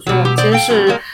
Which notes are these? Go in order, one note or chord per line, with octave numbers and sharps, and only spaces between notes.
F#3 G3
G4
B3 C5 D5
A4 F5 G5
F#2 B2
C3 G#3 A#3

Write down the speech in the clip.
就我们其实嗯是、